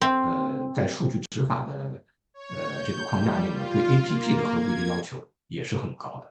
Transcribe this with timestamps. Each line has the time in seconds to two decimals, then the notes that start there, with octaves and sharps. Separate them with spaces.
0.01 C4
2.34 C#5
2.66 G6
3.13 G3
3.52 F4
4.04 A#3
4.53 G#6